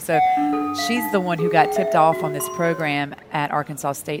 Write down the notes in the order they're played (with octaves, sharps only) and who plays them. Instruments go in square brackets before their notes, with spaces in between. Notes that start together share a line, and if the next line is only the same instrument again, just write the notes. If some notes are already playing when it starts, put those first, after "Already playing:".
[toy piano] F#5
D4
A4
F5
D#4
G#4
G5
E5
F#4
C6
C#5